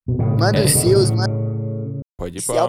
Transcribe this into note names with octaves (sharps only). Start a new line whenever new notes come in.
B2
A2 C#3
D3
C#3
B2
A2 C#3